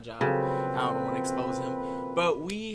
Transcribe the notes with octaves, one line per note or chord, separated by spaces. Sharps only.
F2 C#3 F#3 A#3 C4 A4 B4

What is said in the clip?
job. I don't want to expose him. But we